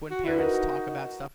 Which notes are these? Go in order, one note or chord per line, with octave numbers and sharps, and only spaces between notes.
F#4
E4 B4
D#4 F#4 A#4